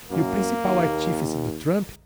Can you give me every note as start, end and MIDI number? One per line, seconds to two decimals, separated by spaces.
0.11 0.58 42
0.11 1.36 58
0.66 1.65 39